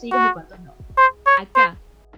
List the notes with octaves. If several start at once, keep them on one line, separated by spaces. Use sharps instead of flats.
F#4
C5
C#5
C5